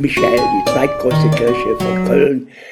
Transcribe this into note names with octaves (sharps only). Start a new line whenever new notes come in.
F#4
G#5
D5
D#3
D5
F#4
F#3